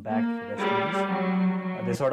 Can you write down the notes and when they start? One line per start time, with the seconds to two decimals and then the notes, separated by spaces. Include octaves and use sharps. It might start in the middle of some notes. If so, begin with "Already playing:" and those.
0.09 A#3
0.59 G3
1.08 F#3
1.58 F#3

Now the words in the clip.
back for West Indies. Uh, they sort